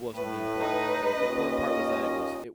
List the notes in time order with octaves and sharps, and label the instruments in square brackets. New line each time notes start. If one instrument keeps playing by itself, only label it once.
[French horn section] A2 [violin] B4
[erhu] D#4
[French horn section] D#2 A#2 C#4 [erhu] D#5